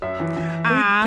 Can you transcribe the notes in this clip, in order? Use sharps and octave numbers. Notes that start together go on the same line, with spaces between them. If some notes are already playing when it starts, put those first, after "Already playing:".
F#2 E5
E3
E3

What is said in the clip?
yeah.